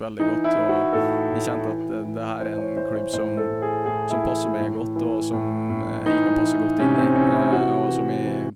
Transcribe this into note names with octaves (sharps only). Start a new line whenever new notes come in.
E3 D#4
E4
E3
F#4
A2 A4
A2
E3
E3
E3 C5
C#5
E3 C5
C5
A2 C5
A4
A2
G#4
A2 G#4
E4
E3
A2
E3
A2
A2
E3 D#4
E3
C3 C#4
C4
E3 C#4
E4
E3 F#4
E3
E3